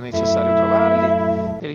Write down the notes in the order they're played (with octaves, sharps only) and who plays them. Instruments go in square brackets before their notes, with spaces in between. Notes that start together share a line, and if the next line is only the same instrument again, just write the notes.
[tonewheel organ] F#2 A3 [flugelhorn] E4 [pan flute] E5